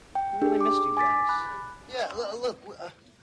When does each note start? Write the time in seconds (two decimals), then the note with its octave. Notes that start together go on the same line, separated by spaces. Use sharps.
0.15 G5
0.42 D4 G4 G#4
0.61 D6
0.97 G#5 D6 A6 B6
1.29 B5 F#6